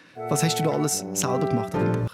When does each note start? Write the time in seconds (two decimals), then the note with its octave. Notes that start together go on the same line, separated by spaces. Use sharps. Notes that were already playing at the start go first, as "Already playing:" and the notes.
0.16 A#2 A4 E5 F#5
0.93 G2 F#3
1.23 G4 E5
1.74 A1 A#2 F3 G3 D4 A4 D5